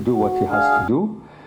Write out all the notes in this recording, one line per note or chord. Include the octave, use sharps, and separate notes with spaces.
F#4
D4 G#4 F5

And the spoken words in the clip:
do what he has to do